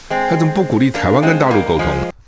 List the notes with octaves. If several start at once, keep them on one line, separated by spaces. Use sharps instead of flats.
G#3 C4
A#3 D4
G#3 C4
G3 A#3
F3 G#3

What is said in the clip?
他怎么不鼓励台湾跟大陆沟通呢？